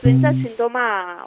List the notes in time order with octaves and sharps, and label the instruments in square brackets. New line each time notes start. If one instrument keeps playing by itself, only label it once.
[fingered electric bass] C3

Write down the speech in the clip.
bintza sintoma